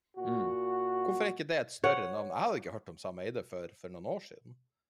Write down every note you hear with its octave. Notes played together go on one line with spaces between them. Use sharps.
A#2 F#4
C#5 F#5